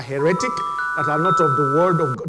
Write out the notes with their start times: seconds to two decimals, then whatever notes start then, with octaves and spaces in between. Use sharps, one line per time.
0.19 B5
0.32 E6
0.39 D6
0.58 D6
0.79 F#6
0.98 E6
1.25 E6